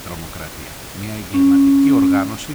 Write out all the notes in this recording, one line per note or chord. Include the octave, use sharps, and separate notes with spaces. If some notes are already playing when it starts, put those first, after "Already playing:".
C#4